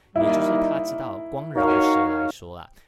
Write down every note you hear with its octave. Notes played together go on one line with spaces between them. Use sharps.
G3 A#3 D#4 E4
D#4 F#4 A#4 C#5 F5